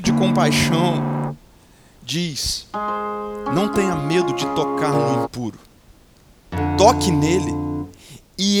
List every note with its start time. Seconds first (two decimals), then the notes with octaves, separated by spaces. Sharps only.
0.06 D3 A#3
2.74 G#3
2.88 C5
3.46 C#4
3.74 F4
4.21 F4
4.41 C#3
4.92 A#2
6.52 F2 D3